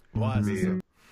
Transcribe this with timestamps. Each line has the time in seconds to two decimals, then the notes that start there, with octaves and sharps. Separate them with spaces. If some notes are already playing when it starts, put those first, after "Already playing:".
0.16 A2
0.35 G#2
0.62 F#3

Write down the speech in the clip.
ouais, c'est ça.